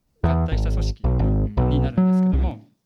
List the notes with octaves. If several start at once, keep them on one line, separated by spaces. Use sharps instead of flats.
E2
G#1
B1
G#1
B1
F#3
C2